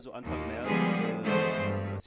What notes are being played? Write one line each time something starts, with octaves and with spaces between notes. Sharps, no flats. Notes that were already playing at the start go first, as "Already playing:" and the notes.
D#2
D3 F3 G3 G#3 B3 G#4
D3 E3 G#3 A3 B3 C5
G2